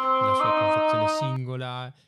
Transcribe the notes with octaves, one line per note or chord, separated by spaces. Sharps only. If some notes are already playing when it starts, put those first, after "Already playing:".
Already playing: C4
D#4